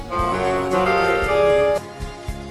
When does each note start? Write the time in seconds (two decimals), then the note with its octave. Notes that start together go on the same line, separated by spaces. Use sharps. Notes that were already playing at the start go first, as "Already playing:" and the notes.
0.11 A2 F3
0.31 F#2 F#3
0.72 F3 F#3
0.86 A#2 F3 G4 A4 D#5 F5
1.28 G#4 D5